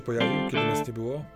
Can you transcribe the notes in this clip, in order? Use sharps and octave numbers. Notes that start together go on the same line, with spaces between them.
G3 C4 F4 A4
D3 A3 D4 A4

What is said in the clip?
pojawił, kiedy nas nie było?